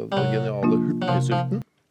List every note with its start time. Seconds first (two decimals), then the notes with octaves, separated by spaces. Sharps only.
0.12 G3
0.17 C3 F#3
0.63 F3 A#3 D4 F4
1.02 F#3
1.08 C3 F3
1.32 F3